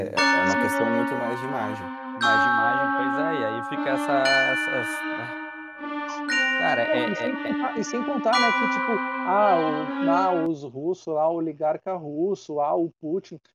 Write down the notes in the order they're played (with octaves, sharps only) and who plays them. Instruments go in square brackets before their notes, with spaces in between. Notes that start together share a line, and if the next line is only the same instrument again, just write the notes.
[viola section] C#4 [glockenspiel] A#5 D6 F#6 A6 C#7
[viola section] C#4
C4
[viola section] C#4 [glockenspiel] G#5 C#6 E6 G6
[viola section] D4
[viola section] D#4 [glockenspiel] F#6 A6 D7 F#7
[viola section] D4
[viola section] C4 [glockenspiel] F#6 A#6 D7 F7
[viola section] D#4
D4
D4
[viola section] C4 [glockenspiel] B5 D6 F#6 B6 D7
[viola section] C4
C#4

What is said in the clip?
é, é uma Sim, questão muito mais de imagem. Mais de imagem, pois é, e aí fica essa. essa- essa- ah. Cara, Não, é, e, é- sem contar, e sem contar, né, que tipo, ah, o, ah, os russos lá, o oligarca russo, ah, o Putin.